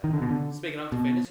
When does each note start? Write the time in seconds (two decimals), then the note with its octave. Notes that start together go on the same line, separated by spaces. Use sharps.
0.04 D#3
0.13 D3
0.22 B2
0.31 D3
0.92 B2